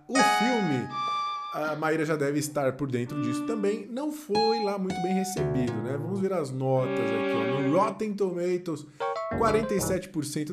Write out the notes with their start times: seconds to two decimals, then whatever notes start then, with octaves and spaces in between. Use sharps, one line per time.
0.15 G#4 D#5 F#5
0.91 D6
3.08 D4
4.35 G#5
4.90 F#5
5.37 D2
5.67 A#2
6.79 G3 C#4
9.00 A#4 C#5 G5 C#6
9.16 E5 C#6
9.31 G1 C#2 F#2 A#3
9.47 A#1 D3 F3 E5
9.63 C5
9.78 C2 G#2 E3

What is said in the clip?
o filme, a Maíra já deve estar por dentro disso também, não foi lá muito bem recebido, né? Vamos ver as notas aqui, ó. No Rotten Tomatoes, 47%